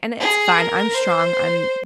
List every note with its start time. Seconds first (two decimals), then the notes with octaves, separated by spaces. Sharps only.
0.20 G#4
0.57 A#4
0.94 C5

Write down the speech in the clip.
and it's fine. I'm strong. I'm,